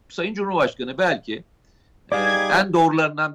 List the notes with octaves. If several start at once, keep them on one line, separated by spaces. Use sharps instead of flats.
G3 D#4 G4 G#4 D5 F5 D6 G#6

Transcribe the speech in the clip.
Sayın Cumhurbaşkanı belki e, en doğrularından